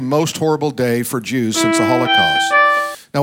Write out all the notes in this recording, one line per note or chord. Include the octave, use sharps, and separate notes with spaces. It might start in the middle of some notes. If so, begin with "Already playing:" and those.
E4
G5
D5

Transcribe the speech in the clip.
most horrible day for Jews since the Holocaust. Now,